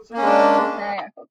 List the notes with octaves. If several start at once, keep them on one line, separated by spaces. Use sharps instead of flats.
G#3 A#3 C#4 D4